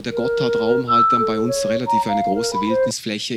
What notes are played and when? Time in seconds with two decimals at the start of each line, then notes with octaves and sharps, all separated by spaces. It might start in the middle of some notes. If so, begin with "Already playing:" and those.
0.12 A#4
0.88 E6
1.19 A4
1.47 C#5
1.86 A#5
2.08 F5
2.35 A#4
2.53 B5
2.69 C5